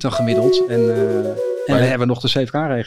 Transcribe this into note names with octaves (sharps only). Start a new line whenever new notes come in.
E5
F#4
F#4
A#4
G4
F#4
C#5
B4
B4
D#5